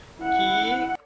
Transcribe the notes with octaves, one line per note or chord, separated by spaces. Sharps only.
E4 F#5